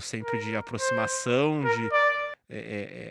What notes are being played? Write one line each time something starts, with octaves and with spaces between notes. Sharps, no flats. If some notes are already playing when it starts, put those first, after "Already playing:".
A#4
C5
A#4
D5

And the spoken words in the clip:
sempre de aproximação, de é,